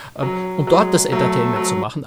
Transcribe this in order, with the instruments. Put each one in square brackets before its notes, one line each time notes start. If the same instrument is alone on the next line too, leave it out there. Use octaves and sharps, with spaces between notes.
[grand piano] F#3 [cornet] C#4
[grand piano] F#3 [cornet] G#3
[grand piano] F#3 [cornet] A3
[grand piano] F#3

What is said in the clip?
ähm, um dort das Entertainment zu machen.